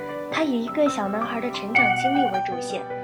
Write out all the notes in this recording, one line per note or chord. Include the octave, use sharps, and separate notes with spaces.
F#5